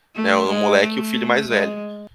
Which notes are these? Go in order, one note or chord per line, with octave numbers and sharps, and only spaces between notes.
A3
G#3
A3
G#3